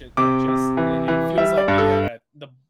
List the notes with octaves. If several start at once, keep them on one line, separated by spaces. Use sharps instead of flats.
C3 D6
C3
E3
E3
G3 E5
D5
G2
A4